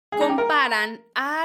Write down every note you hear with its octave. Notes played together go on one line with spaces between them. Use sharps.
G#4
D#4
G4
A#4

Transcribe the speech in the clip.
comparan a